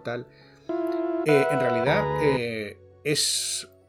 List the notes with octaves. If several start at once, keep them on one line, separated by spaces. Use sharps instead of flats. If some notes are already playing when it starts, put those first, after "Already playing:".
E4 F4
B4 E5 F#5
D2 G#4 B4 A#5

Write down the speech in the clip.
tal. Eh, en realidad eh, es